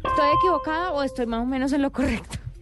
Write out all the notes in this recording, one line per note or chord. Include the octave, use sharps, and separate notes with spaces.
C5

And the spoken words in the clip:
¿Estoy equivocada o estoy más o menos en lo correcto?